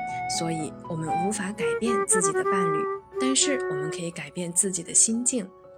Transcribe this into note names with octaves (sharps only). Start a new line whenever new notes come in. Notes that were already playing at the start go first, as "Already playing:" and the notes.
Already playing: F#5
G5
A#4
G4
A4
G4
F#4
G4
G4
F#4